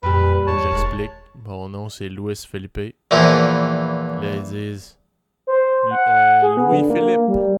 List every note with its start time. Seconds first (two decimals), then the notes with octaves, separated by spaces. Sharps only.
0.03 F2 A#2 G3 G4 B4
0.47 E2 C#5 A5
0.71 E1 D#3 F#3 G#3
3.11 E2 A#2 E3 F3
5.47 C5
5.91 F#5
6.09 F#5
6.42 G#4
6.57 B3
6.72 D3
6.90 A#3
7.28 G3